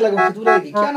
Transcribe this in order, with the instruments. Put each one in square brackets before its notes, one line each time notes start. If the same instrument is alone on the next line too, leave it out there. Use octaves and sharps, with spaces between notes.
[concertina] F#4 E5 G#5
F#4 E5 G#5
G#3